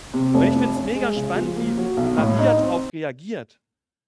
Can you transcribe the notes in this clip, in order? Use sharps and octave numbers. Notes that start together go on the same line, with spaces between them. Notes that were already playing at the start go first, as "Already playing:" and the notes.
C3
F1
F2
C#4
G#3
C#3
F3
A#3
F#3
B1
A2
D#4
C4